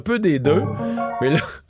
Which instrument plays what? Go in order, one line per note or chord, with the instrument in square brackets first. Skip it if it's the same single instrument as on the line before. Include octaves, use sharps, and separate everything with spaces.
[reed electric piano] G#2 G#4 [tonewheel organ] A4 D5 G5
[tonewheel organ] C#3 F3 C#6
[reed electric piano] A#3 [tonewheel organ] C#5
[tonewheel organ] C#5 F#5 [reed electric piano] F5 C#6
[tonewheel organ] A#5